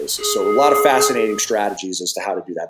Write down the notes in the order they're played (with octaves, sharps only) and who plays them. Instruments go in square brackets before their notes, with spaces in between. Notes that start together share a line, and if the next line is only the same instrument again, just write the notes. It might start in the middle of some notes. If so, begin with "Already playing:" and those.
[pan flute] G#4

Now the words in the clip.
basis. So a lot of fascinating strategies as to how to do that.